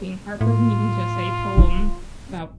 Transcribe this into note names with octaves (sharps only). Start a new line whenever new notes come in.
A2 F4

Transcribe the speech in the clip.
being heartbroken, you can just say poem about